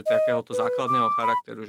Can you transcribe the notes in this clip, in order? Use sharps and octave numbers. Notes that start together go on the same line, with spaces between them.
D#5
B4
D6
B5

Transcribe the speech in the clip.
takéhoto základného charakteru,